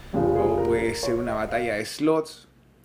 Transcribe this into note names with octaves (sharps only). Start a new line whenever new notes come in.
F1 D#2 C#3 F3
G#4
A#4
A#4
C#5
D#5
F5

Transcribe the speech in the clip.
o puede ser una batalla de slots,